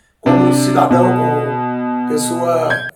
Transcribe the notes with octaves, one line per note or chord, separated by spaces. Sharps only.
C3 D4
B2
G6 G#6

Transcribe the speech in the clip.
como cidadão, como pessoa,